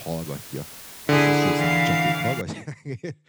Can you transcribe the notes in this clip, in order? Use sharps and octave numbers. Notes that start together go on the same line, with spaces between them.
D3 E4 G#4
E3 F5